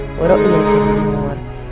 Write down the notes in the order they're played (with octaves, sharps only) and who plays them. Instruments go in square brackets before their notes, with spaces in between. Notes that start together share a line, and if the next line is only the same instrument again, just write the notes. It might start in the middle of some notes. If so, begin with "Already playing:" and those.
[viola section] D3 G#3 D#4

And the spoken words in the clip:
ورؤية النور